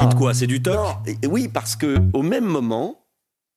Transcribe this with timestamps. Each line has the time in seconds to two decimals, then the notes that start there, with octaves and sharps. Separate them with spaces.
0.01 B2
0.74 E2
0.83 F#2
0.90 G2
0.99 A2
1.96 F#2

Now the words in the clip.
vous dites quoi? C'est du toc? Oui, parce que au même moment,